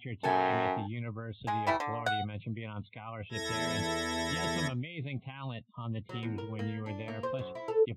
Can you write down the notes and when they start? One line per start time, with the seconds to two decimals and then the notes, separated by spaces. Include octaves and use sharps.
0.23 F#2 A4 G5 G#5
1.47 G#3 G#4
1.67 E3 G3 A3 E4
1.80 D3
2.06 F#5
3.32 E2 E4 A4 G#6 A#6
6.09 F#3
6.23 E2
6.38 A#4
6.59 A#3
6.86 D4
7.08 A#3
7.23 C5
7.39 F#2
7.55 E4
7.68 A4